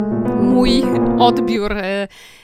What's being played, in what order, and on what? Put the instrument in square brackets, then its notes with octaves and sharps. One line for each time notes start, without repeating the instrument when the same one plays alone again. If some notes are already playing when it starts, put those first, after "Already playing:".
Already playing: [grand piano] G#3 A3
[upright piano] A#2 [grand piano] A3
[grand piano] B3
[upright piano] G3
[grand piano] B3
[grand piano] C4 [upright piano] F4
[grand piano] B3
[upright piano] A#2
[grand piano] A#3
[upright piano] F4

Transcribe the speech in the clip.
mój odbiór y,